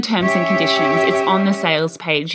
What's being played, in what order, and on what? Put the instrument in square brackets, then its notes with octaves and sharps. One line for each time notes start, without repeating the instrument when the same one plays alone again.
[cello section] C#4 G4 C#5 E5